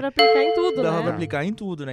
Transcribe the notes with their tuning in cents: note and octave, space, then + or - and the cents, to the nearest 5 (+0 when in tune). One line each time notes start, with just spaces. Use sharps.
A4 +0 F5 +5